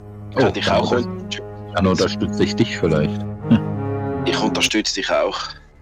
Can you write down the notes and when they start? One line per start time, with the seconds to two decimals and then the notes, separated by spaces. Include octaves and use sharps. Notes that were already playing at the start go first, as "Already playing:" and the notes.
Already playing: G#2
0.54 G#2 G#3
0.91 F#3
1.26 G#2 G#3
1.97 G#2
2.68 G#2
3.40 G#2 D#3
3.76 C#3
4.12 F2 C3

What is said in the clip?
Kann Oh, dich dann auch. Dann unterstütze ich dich vielleicht. Ich unterstütze dich auch.